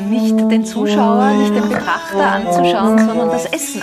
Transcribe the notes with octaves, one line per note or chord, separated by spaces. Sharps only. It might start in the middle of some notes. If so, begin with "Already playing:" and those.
A3
G#3
G3
F3
A3
E3